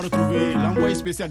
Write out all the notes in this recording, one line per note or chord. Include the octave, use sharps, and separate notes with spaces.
G#2 C#5
E3 B3
G#2
E3 B3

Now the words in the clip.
retrouver l'envoyé spécial